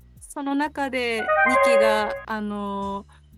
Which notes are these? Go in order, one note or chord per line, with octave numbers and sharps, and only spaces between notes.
F#5
D#5
G5
C6
C#5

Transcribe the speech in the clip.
その中で、ニキが、あの、